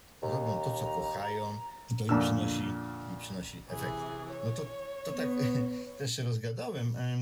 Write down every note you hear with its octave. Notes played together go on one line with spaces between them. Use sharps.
D#2 A#5
F2 A#2 D3 E6
C3 E3 G#4
C#5
B3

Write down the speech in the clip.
robią to, co kochają i to im przynosi, i przynosi efekty. No to to tak też się rozgadałem,